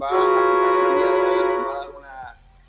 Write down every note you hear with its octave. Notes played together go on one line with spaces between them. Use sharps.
F4 F#4 G#4 A#4 B4 C#5